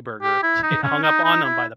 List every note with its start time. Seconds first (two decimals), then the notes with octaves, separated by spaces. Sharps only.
0.22 G4
0.43 E4
0.63 D#4
0.83 C#4
1.03 D#4
1.24 D#4
1.44 E4